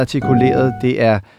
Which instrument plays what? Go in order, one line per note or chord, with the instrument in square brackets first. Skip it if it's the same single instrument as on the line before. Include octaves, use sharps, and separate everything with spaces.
[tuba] C#2 [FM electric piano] G#2 G3 A#3 [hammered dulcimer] F#5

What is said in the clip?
artikuleret, det er